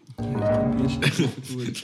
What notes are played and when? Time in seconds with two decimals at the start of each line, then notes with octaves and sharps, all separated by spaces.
0.18 A#1
0.35 G#2
0.42 D#5
0.49 A#1
0.65 D#2
0.80 C#3